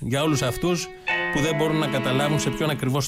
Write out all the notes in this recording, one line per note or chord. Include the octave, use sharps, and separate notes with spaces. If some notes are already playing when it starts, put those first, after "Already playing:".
F#4
F3 C5 D#5 F#5 A5
G#3 A3 E4 E5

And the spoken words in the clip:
Για όλους αυτούς που δεν μπορούν να καταλάβουν σε ποιον ακριβώς